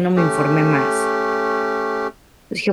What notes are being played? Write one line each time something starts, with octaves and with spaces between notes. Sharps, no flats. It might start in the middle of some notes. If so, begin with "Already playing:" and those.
A3 C#4 G4